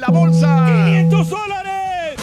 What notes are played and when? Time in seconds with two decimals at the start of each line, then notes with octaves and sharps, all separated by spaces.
0.08 E3